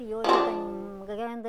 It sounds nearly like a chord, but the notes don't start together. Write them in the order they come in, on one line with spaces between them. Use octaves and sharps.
F3 C4 D4